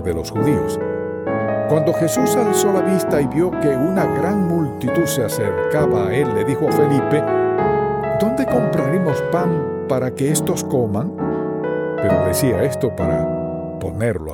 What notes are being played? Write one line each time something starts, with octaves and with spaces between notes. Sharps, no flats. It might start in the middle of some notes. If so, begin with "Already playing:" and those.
Already playing: A2 E3 G#3 B3
F#2 D#3 G#3 C#4 A4
B4
A2 G#3 C#4 C#5
D#5
D#5
D#5
A2 E3 G#3 G#4
F#4
E4
C#2 B2 F#3 B3
E4
F#2 D#3 F#3 G#4
D#2 D#3 A3 C#4 C#5
B4
A4
B4
E2 B2 F#3 A3 F#4
A4
A2 E3 B3 G#4
E4
F#4
C#2 C#3 F#3 A3 G#4
E5
D#2 C#3 F#3 C#4 D#5
C#5
B4
F#2 E3 B3 A4
F#2 D#3 A3 C#4
D#2 D#3 F#3 A3 C#4 A4
B4
E5
F#2 C#3 F#3 C#4 D#5
D#5
E2 D#3 F#3 B3 E5